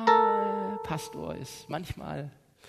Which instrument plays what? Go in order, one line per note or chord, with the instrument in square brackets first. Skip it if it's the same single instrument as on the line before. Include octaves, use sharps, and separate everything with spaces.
[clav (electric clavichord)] A4 A#4 A#5